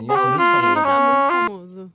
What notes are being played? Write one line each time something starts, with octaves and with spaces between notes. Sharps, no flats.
G#4
G4
F4
F4
D#4
C#4
F4